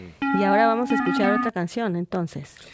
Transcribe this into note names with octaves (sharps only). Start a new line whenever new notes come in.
C#4
C#4
B3
C#4
B3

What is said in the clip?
Y ahora vamos a escuchar otra canción, entonces.